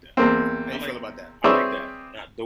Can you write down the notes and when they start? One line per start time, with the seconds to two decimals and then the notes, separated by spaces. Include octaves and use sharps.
0.17 E2 A#3 C4
1.44 C4 G#4 B4 C#5 D5 E5